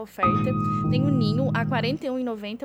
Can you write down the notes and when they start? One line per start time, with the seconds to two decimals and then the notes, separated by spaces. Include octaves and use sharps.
0.23 A#1 G#2 D#3 D#6
0.84 A#1 G#2 D#3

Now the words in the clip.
oferta. Tem o Ninho a R$ 41,90.